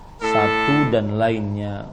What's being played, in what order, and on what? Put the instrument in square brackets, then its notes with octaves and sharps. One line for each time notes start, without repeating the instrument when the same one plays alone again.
[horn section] A2 A4